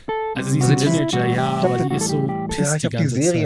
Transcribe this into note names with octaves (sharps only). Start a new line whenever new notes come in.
A4
C2 C3 G3
F#4
E4
A2 E3 G3 F#4
G4
F#4
A2 E3 G3 F#4
A4
G4
G4
A4